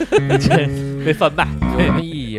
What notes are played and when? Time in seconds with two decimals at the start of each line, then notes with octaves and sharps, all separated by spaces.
0.18 C#3
1.42 D2
1.61 B1
1.88 B1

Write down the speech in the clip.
你这被贩卖。有什么意义？